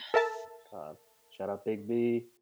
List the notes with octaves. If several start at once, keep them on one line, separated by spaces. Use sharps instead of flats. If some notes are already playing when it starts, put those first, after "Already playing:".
A4 A#4 E5 A5